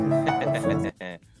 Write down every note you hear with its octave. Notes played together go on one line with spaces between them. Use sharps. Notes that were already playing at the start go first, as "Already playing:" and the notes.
Already playing: A1 A2 E3
E5
F#5
E5
F#1 E3 C#5